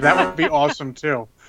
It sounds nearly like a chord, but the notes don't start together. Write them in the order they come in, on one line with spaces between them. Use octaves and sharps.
C3 F#2 F#3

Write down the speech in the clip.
that would be awesome too.